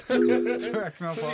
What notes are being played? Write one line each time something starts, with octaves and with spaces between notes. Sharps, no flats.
B3 F4 G#4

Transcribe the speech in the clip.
Tror jeg ikke noe på.